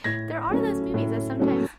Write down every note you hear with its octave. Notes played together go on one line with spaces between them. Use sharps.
A2 G#6 A#6
F#3 A3 C#4
A2
F#3 A3 C#4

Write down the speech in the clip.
There are those movies that sometimes,